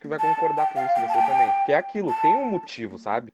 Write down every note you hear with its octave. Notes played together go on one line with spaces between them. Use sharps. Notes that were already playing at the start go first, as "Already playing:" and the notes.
A5
G5
F5
G5
A5
G5
A5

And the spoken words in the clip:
que vai concordar com isso e vocês também. Que é aquilo, tem um motivo, sabe?